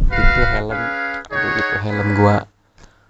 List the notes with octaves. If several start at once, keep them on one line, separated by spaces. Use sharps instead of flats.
F#4 B4 F5
C#4 G#4 B4 F5
D#4 G#4 C#5 F#5
A#3 C#4 G#4 B4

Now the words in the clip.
itu helm aduh itu helm gua